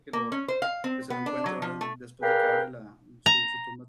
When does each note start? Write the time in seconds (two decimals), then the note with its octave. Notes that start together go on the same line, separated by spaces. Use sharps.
0.13 A#3
0.32 C#4
0.48 C5
0.62 F5
0.84 C4
1.10 B3
1.26 D4
1.46 F#3
1.62 F3
1.81 A3
2.22 G#4 A#4 B4 D5 F5 G5
3.26 A#5